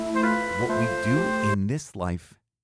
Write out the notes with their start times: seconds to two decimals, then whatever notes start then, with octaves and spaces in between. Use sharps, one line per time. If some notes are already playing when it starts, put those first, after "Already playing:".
Already playing: A3 E4
0.15 C5
0.23 F4 B4
0.69 A3 C5
1.17 G4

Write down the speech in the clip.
what we do in this life